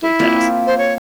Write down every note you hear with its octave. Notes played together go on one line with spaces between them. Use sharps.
E4
A#3 C4 F4
C5
C#5